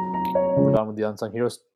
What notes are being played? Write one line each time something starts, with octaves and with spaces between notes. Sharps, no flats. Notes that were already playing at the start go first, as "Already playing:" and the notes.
Already playing: F#3 A#5
A#5
C#5
C#3 F3 G#3 C#4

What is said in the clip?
We're done with the unsung heroes.